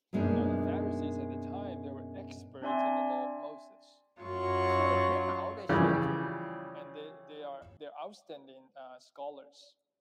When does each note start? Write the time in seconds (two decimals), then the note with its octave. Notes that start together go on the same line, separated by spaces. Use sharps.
0.13 F#2 B2 G#3 A#3 D4 D#4
2.62 C4 D4 D5 E5 G#5 C6
4.20 F#2 F#3 F4 C#6
5.69 C#3 E3 F3 G3